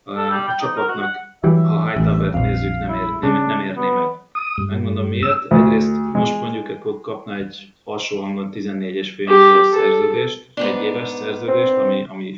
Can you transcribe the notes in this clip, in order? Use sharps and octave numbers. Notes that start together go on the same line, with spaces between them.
A4
G3
G5
D#4
A#4
F#4
F#5
E3 F#3 G3 E5
A1
A#1 F2 F5
E4
C#3 D4
B3
D#6
G2
E6
D2
G#3
G4
A4
G#2 B3 D4
C4